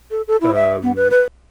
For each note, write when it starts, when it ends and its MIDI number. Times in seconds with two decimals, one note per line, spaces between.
0.11 0.22 69
0.28 0.37 69
0.41 0.54 64
0.55 0.72 76
0.83 0.92 59
0.96 1.08 71
1.11 1.21 71